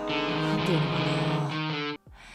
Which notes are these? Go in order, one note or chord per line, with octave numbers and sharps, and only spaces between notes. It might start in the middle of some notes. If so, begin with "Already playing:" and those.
Already playing: G#3 B3 D#4
D3
E3
D#3
D#3 F3
D3 E3
D#3
D3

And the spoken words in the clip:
なんていうのかな。